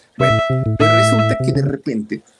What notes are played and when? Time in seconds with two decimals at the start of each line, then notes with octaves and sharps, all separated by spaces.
0.20 C3 E5
0.30 A2
0.50 C3
0.66 A2
0.80 A2 E5
1.40 C3
1.55 C#3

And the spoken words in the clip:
Bueno, pues resulta que de repente